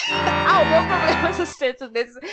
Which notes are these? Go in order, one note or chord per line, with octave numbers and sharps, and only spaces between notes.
F2 D3 G3 A#5
E2 E3 A3 A#5
E2 C3 G3 A5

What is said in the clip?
Ah, o meu problema com essas tetas desses